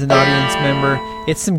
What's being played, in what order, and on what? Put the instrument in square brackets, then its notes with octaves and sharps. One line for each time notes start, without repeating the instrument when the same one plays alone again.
[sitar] F3 G3 [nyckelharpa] A3 B5 [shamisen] G#4 C#5 E5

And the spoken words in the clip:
an audience member. It's some